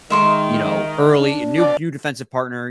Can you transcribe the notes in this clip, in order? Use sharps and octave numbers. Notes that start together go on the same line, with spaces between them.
D#3 G#3 E5 C6 C#6
D4
B2 C#4 D5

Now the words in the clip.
you know, early, new new defensive partner.